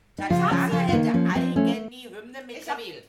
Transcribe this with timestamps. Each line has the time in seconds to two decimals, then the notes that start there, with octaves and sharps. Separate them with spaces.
0.18 D#4
0.30 C#3 F3 F4
0.51 F3 C#4
0.72 C#3 F3 F4
0.89 F4
0.93 D#3 A#3 D#4
1.14 F3 C#4
1.35 F3 C4
1.56 A3 C#4